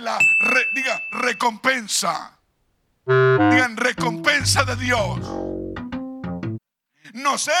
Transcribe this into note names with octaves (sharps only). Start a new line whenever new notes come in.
E7
C3
G#2
E3
G1
B1
F#1
B3
C4
F2
A2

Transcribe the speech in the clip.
la, diga, recompensa. Digan, recompensa de Dios. Nos